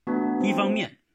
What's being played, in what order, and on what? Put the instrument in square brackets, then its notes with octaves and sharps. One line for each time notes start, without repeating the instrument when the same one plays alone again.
[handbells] A3 D4 F#4 [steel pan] B3
[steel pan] C4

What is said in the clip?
一方面，